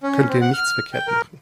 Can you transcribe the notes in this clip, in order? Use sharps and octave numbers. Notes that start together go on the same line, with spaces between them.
C#4
C4
F#5
F6
G5
A#4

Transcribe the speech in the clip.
Könnt ihr nichts verkehrt machen.